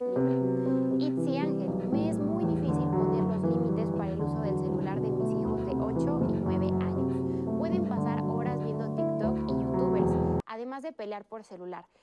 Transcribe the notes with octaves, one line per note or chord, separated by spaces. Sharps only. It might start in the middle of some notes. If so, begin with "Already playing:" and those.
Already playing: B3
C3
F#3
C4
C3
E3
G3
B1
A2
G3
E2
D3
F#3
F#2
E3
G3
E2
D3
F#3
C2
B2
A3
D2
C3
E3
F#1
F#2
F#3
C3
F#3
A3
G2
D3
F#3
D3
A3
E4
D2
C3
F#3
E1